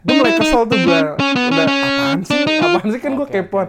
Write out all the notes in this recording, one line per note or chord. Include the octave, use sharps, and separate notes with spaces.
D#4
E4
D#4
C4
C#4
C#4
B3
C#4
C#4
D4
D#4
F4